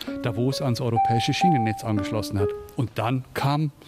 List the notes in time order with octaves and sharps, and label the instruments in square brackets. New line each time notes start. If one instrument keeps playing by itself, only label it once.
[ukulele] C#4
C#5
G5
G5
D4
G#4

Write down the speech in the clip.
Davos ans europäische Schienennetz angeschlossen hat. Und dann kamen